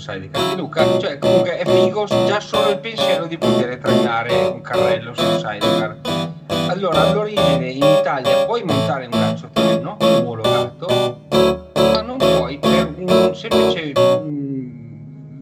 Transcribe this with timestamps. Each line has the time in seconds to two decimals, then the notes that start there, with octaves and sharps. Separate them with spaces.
0.35 C#3 F#3 C#4 E4
0.79 C#2 B2 F#3
1.23 C#2 B2 F#3
1.66 C#2 B2 F#3
2.11 C#2 B2 F#3
2.54 C#3 G3 D4
2.98 C#3 G3 D4
3.42 C#2 B2 A3
3.86 C#2 B2 A3
4.29 G2 D3 F#3
4.74 G2 D3 F#3
5.18 C#2 C#3 E3 B3 E4
5.61 C#2 C#3 E3 B3 E4
6.05 G2 E3 B3
6.50 G2 E3 B3
6.93 E2 C#3 G3 D4
7.37 E2 C#3 G3 D4
7.82 C#3 G3 C#4
8.25 C#3 G3 C#4
8.69 A2 E3 A3
9.13 A2 E3 A3
9.56 C#2 C#3 E3 A3 C#4
10.01 C#2 C#3 E3 A3 C#4
10.44 B2 G3 D4
10.89 B2 G3 D4
11.32 D2 D3 F#3 C#4 E4
11.76 D2 D3 F#3 C#4 E4
12.20 D2 C#3 E3 A3 C#4
12.63 D2 C#3 E3 A3 C#4
13.08 F#2 D3 F#3 A3 E4
13.51 F#2 D3 F#3 A3 E4
13.96 B2 F#3 C#4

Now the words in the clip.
sidecar di Luca. Cioè, comunque è figo già solo il pensiero di poter trainare un carrello su un sidecar. Allora, all'origine in Italia puoi montare un gancio traino omologato ma non puoi per un semplice mh,